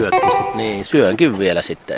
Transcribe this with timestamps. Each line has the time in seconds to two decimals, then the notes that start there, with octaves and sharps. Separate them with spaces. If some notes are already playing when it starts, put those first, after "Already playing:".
0.12 F#4
0.17 C5
0.23 G4
0.28 B4
0.33 G4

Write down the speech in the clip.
syötkin sitten. Niin, syönkin vielä sitten.